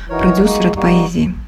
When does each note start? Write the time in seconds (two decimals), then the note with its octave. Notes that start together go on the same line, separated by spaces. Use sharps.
0.09 E3 D#4 F#4 A#4 C#5
0.43 G#3 A#3 D#4 F#4
0.76 G3 A#3 D#4 F#4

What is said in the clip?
«Продюсер от поэзии».